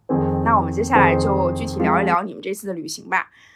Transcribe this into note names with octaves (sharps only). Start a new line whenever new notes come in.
F2 D#3 C4 G#4 C5
F2 D#3 C4 G#4 C5
F3 G#3 C4 F4